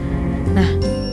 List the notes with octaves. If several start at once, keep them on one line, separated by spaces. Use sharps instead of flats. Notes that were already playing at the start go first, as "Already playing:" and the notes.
Already playing: E2 C#3 F3 A#3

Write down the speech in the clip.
Nah,